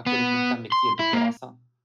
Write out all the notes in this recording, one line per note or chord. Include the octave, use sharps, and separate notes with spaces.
B3
C6
E4
A#3